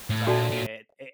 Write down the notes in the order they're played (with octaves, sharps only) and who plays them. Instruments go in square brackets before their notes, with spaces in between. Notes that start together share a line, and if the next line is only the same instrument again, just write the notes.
[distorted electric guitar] A2
[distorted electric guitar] A#2 [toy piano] D4 F#4 A4 D5 A5
[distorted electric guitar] A#2